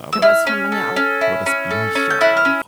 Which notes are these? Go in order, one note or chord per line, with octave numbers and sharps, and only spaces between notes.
E6
E4 F6
C#4
A4
C#4
E4
C#4
A4
C#4
G6
E4 F#6
F6
C#4